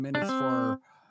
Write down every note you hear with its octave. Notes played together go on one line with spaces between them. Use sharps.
D4
G3
C4